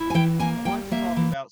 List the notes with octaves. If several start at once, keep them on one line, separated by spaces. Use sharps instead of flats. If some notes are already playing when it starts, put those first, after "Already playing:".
Already playing: E4
G#5
E3 G5
A#3 G#5
G3 G5
A#3 E5
E3